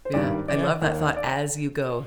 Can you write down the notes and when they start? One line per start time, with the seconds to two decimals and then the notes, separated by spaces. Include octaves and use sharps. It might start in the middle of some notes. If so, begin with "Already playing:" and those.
0.05 C5
0.14 G#1 G2 D#3 G3 D5
0.48 D5
0.82 D#2 D#3 A#3
1.17 D5